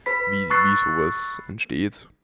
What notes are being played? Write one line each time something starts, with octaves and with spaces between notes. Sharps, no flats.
B4 B5 B6
B5 C#6 E6 F#6 A6 C7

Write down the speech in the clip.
wie, wie sowas entsteht.